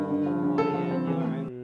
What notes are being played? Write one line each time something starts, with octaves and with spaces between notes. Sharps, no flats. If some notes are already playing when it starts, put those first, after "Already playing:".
Already playing: G2
D3
F3
D3
D3 A4
F3
C4
E3
A3